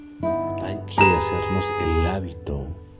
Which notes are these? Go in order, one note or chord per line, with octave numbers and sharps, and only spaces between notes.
B3 D#4 E4
G4 G#4 B4 A#5 E7